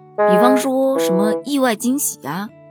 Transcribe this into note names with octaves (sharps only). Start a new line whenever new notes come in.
G#3
E3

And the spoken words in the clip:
比方说什么意外惊喜啊，